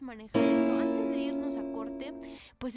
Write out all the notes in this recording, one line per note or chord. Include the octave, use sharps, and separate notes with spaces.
A#3 C#4 E4 F4